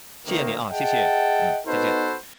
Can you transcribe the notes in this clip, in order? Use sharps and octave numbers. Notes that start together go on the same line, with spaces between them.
D2 D#3 A#3
G#4 D#5 E5 F#5 G5 A5
B3 D#4 F#4 A4 B4 C5